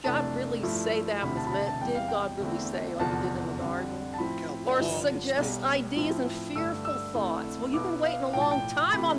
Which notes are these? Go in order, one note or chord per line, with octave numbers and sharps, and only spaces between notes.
F1 F2 E3 A3 D4 A5
G2 F3 A3 E4
E1 D2 C3 E3 A3 B5
A5
B5
A5
A5
E2 C3 E3 G3 G5
F5
G5
E2 D3 A3 C4 E4
F1 E2 D3 F3 A5
F2 D3 G3
A5
A2 F3 C4 E4 B5
G2 D3 F3
B1 B2 G3
A2 F3 C4 E4
G2 D3 A3 E6
E6
F2 D3 A3 E4
B1 B2 B3 E4 D6
F5
B1 A2 F3 G5
A5
G5
C3 E3 A3 B5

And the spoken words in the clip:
God really say that was meant? Did God really say, like he did in the garden? Or suggest ideas and fearful thoughts. Well, you've been waiting a long time on